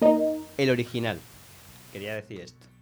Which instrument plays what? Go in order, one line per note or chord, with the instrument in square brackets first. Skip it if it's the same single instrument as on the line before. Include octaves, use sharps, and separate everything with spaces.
[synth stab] A#3 D#4